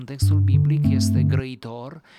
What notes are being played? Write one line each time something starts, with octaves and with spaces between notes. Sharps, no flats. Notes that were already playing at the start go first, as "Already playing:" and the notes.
G2
D3
G2 A3 C4
D3